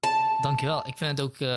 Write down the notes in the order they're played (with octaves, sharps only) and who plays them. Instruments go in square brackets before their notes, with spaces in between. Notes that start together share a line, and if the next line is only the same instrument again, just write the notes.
[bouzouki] A5